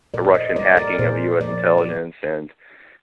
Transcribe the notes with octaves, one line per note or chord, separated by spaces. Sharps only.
A#2 A#4 D5
C5 D#5
G3 A#3 A#4 D5
A#4 D5
A#2 G#4 C5
F3 A#3 A#4 D5
D5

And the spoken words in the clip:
Russian hacking of U.S. intelligence and